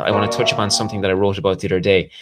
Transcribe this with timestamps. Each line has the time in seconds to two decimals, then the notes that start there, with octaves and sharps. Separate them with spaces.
0.12 A#3 C#4 F#4 D5
0.28 D5
0.42 E5
0.59 F5
0.74 G5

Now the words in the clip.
I want to touch upon something that I wrote about the other day.